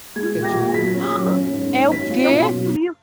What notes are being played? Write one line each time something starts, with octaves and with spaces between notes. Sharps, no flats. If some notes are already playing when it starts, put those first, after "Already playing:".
G#3 G#6
A#2
A#6
A#2
F#3 B6
C#4
F#2
C#4
G#2
G#2
C#4 B6
F4
B2
F#3